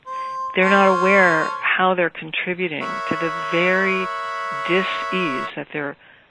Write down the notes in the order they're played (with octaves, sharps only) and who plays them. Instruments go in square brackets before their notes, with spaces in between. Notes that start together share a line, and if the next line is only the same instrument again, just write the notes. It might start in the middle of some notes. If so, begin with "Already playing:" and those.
[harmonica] C5
C#4 A4 C5
[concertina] A#4 C#5 E5 F#5 B5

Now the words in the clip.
They're not aware how they're contributing to the very dis-ease that they're